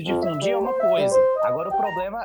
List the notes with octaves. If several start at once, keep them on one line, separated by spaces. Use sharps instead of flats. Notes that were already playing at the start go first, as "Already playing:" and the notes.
F2
E5
G3
C5
E5
G3
C5
D#5
D#5
G5
A#5